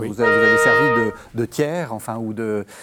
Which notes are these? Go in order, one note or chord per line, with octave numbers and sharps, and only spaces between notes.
A#4 D#5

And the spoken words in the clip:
Oui. Vous, avez, vous avez servi de, de tiers, enfin, ou de,